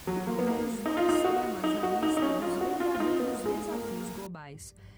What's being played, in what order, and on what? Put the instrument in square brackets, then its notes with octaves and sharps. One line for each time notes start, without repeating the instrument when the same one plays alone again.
[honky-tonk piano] F#3
A#3
B3
A#3
D#4
F4
D#4
F#4
D#4
F#4
D#4
D#4
C#4
F4
F#4
F4
F4
D#4
B3
G#3
A#3